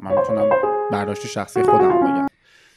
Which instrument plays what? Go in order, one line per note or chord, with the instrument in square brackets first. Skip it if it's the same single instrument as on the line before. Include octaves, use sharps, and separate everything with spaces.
[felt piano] C#5
C5
C#5
C#5
C5
G#4
F#4
G#4
F#4
F4
C#4